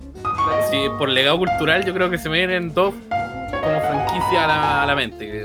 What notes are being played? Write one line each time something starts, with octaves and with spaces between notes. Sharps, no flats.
D#6
C#6
D#5
F5
F5
C#5
D#5
F5
F#5
G#5
A#5
B5
A#5
A#5
G#5